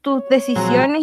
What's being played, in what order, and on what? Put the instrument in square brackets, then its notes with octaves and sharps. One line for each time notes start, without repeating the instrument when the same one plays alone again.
[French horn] C#5
[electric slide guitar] A#2 F3 F#4 [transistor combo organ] F#3 G#3 C4 [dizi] A#5